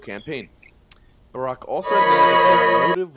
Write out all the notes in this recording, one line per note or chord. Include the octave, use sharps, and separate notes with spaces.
F3 A#4 C#5 D#5 B5